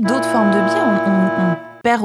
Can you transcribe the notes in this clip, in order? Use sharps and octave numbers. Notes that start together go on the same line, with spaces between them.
A#2 E4